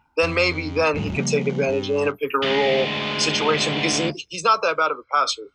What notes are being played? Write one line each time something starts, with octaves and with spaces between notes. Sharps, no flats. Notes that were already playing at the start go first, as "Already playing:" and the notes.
F2
D1 D#2 G#2 F#3
C#3 F3 G3 A#3
G2
D2 G#3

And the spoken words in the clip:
then maybe then he could take advantage in a pick and roll situation because he's not that bad of a passer.